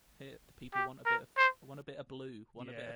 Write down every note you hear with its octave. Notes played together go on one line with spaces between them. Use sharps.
G4
A#4
C5